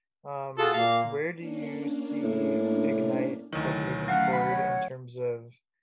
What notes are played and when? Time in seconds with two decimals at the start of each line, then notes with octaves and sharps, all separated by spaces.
0.58 F4 F#4 G#4 A4
0.74 A#2 A#3 F5
1.36 A#3 C#4 D4
2.23 A2
3.53 D2 D#3 F#3 E4
4.08 F#3 A3 C#4 F5 F#5
4.33 F#5 B5
4.51 C#5